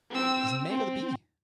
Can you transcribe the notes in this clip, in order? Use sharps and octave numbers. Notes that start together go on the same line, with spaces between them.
C4 E6
C4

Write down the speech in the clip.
Und die sind mega dabei. Die